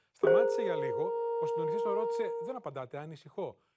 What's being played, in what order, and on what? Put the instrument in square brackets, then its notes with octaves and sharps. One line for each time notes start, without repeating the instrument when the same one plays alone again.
[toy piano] G#4 C5 [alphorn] A#4